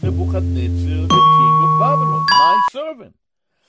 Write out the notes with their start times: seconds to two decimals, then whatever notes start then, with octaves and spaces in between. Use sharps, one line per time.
0.03 F2
1.10 D#3 C#6
2.28 B5 G#6